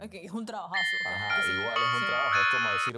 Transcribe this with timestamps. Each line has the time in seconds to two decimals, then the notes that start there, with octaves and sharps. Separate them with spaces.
0.74 A6 A#6 C7 G7
1.30 F6 D7
1.76 C#6 D#6 C#7 F#7
2.31 E6 F#6 G#6 A6 D#7